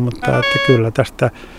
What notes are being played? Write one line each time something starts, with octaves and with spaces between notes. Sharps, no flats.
B3
D4
C#5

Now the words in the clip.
Mutta että kyllä tästä